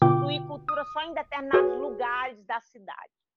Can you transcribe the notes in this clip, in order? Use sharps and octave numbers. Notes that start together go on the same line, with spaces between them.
B2 D3 F4 G5 D6
D#6
F#4 G#4 B4 C#5